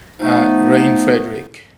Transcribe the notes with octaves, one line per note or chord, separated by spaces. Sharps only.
F3 A3 B3 D#4